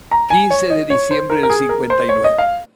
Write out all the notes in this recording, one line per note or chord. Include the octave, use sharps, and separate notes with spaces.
A#5
G#5
C#5
D#5
C#5
C5
A#4
A#4
G#4
A#4
C5
C#5
D#5
F5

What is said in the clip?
15 de diciembre del 59.